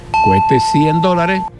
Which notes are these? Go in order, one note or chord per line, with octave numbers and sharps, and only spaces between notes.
A5